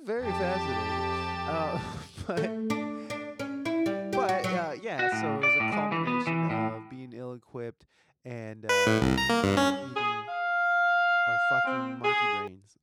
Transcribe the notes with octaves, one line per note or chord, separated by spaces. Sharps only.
F2 G4 A5
A3
D4
D4
C#4
E4
G3
G4
F#4
F#3
F#4
A2
D5
A2
G#3
E3
B3
E3
A2
B4
A2
C2
A#5
A#3
G2
C#4
G#4
F5
C4
G#4